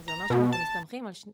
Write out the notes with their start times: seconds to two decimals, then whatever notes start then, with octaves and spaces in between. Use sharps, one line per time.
0.08 A#5
0.30 B2
0.52 A5